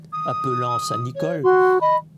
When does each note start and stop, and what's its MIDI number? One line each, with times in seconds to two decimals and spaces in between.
0.12 1.05 87
1.15 1.36 73
1.43 1.78 66
1.43 1.73 84
1.81 1.95 75
1.81 1.97 83